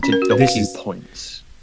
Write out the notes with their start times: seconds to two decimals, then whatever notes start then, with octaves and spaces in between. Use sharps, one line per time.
0.03 C#4
0.12 A#4
0.22 F#4
0.31 B4
0.41 F5